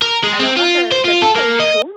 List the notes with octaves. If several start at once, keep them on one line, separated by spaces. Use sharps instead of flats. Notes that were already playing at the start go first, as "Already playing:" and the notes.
A#4
G#3
C4
F4
C5
F4
A4
A#3
D#5